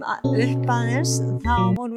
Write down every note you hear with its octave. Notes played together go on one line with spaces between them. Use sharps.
B2 C4 C#4 A4
D#2 B6
A#2 F#3